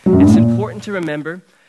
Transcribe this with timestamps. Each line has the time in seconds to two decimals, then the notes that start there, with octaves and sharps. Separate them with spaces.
0.06 F#3
0.13 F#2
0.20 G2
0.27 A2
0.34 A#2